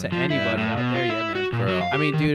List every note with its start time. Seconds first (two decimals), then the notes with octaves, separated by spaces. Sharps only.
0.12 F3
0.30 E4
0.58 A2
0.77 B2
0.94 F4
1.10 E4
1.35 F#4
1.53 A#2
1.68 F#3
1.81 F5
1.93 G4
2.14 D#3